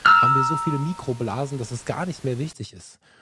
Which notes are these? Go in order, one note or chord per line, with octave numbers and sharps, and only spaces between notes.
A#5 E6 F6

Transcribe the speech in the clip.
haben wir so viele Mikroblasen, dass es gar nicht mehr wichtig ist.